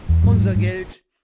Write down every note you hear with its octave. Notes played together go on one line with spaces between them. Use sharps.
E2
G#2 F#3
G#2
G#2